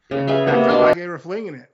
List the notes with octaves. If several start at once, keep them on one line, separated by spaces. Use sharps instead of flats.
C#3
G#4 B4 E5 F5
C3 A#3 B3
B2 D4 A5 C6